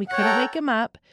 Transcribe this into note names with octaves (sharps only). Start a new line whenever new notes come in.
A4 C#5 F#5 G5 A#5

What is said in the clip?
we couldn't wake him up.